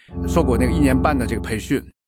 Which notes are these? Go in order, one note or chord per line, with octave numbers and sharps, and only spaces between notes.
C2 F2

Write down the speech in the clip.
受过那个一年半的这个培训。